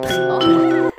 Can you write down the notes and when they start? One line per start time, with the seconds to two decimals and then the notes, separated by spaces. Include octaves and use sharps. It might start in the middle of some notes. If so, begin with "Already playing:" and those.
Already playing: C3
0.10 F#4
0.41 E4
0.71 F#4